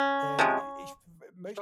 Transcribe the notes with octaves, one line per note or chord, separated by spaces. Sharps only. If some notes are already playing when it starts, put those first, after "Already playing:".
Already playing: C#4
C3 F3 G#3